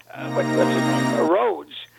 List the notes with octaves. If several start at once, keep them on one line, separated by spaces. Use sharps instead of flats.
C3 A#3 D#4 A#5 A#6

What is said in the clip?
what, what's his name? Rhodes,